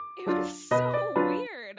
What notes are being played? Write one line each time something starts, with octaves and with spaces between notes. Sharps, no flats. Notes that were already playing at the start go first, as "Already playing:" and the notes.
Already playing: D6
F#3 D4 F4
B2 B4 D#5
D5
F#3 D4 F4 B4